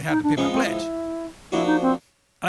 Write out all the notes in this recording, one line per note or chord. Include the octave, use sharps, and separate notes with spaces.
D#4
D4
F3 G#3 B3 C#4 D#4
C4
E4
F3 A#3 D4 E4 F#4
D#4
C4